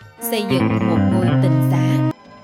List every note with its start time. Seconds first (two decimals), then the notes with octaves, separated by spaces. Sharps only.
0.19 A#3
0.50 C3 C4
0.60 A2
0.70 A2
0.81 A2 C4
0.96 G2
1.11 A2
1.22 A#2
1.28 D3
1.32 C3
1.42 D#4
1.73 D#4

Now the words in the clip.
xây dựng một ngôi tịnh xá.